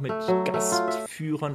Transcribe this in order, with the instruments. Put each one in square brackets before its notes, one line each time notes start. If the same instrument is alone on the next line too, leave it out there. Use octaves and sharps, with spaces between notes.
[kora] A3
F#3
A3
F4
E5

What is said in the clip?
mit Gastführern,